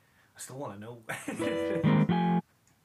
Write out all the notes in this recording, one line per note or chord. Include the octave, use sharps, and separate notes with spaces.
E4 B4 D5
D#3 G3 G#3 A#3 C4
F3 A3 G4 G5 G#5